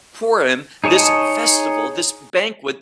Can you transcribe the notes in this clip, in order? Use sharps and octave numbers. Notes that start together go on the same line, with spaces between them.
D#4 G#4 C#5 D#5 A5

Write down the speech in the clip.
Purim, this festival, this banquet,